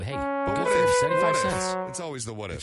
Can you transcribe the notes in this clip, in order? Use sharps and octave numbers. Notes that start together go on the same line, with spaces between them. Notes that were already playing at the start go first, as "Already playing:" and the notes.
C#4
B4
C5
F#3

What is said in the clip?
Hey, But good what for if? Seventy-five cents. It's always the what You if.